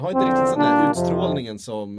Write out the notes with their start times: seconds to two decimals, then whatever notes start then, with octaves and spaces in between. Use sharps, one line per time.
0.14 E2 D3 F3 C4
0.54 A#2 G3 A#3 D4
0.94 F2 C3 F3